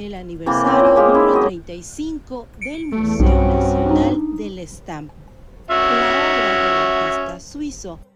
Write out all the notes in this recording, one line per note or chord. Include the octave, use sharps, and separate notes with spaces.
C3 E3 A#3
C4 C#4
A#2
G#3 A#3 G4 F5
E4
F#3 D#5
C#7 D7
E2 A3
B1 G2 C4 C#4 F#4
D4 D#4
C#4 F#4 E5